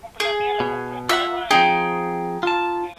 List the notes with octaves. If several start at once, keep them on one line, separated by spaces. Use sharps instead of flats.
G#4
B2
F4 E5 F#5 E6
F3 C4 D#4 G#4 G5
F4 A5